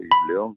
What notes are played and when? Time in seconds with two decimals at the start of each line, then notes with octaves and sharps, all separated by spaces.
0.11 B5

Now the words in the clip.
y un león